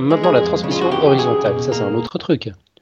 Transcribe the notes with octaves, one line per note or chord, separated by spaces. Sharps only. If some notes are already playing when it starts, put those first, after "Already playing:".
Already playing: E3
G#3
G#4
F2
C#3
F4
F#4
E3 G4
C#3 G#4
B2
A#3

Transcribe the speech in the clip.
Maintenant, la transmission horizontale, ça, c'est un autre truc.